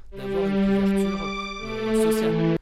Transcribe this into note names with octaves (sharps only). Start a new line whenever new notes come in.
G3
D6
A3
E3